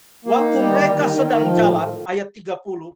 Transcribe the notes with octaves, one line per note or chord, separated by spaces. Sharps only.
A#3
D#4
G3
D#3
D#3
D#3
D#3
D#3
F3
A2